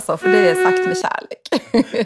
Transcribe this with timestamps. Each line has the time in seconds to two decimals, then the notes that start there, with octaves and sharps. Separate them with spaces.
0.22 F#4
0.56 F#4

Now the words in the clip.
så, för det är sagt med kärlek.